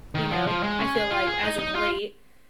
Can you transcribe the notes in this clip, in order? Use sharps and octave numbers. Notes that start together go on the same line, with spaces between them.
D#3
F3
F3
G#3
C#4
G#4
F4
G#4
D#4
D#4
F4